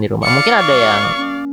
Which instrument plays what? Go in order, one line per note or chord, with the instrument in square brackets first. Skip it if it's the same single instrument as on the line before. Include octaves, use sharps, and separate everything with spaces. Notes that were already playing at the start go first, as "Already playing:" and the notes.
[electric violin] D5 F5 [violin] C#7
[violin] C#6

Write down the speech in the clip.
di rumah. Mungkin ada yang